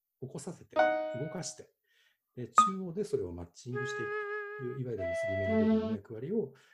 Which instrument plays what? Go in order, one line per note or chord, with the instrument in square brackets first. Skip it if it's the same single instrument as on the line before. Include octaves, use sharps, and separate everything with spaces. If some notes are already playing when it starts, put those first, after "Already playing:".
[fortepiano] D#4 F#5
[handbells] D#6
[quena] G#4
E5
[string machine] A3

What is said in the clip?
う起こさせて、動かして、で中央でそれをマッチングしていくという、いわゆる結び目の部分の役割を